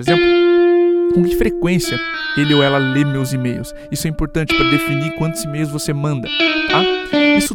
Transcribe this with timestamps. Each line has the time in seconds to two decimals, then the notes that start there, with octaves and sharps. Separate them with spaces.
0.08 F4
1.84 E4
2.14 D#4
2.43 D4
4.50 E4
6.26 D4
6.40 E4
6.47 D#4
6.70 F#4
7.13 D4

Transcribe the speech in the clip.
exemplo? Com que frequência ele ou ela lê meus e-mails? Isso é importante para definir quantos e-mails você manda. Tá? Isso